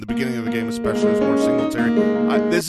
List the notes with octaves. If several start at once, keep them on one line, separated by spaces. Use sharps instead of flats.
A#3
A#3
G#3
A#3
G#3
C#4
D#4
D#4
A#3
G#3
A#3
G#3